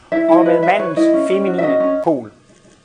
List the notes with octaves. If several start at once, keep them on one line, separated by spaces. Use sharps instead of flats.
E4 E5
E4
D#5
B4
B4 E5
B4 C#5
E4 D#5
C#4
C#4
F#4
E5
C#4 D#5
C#4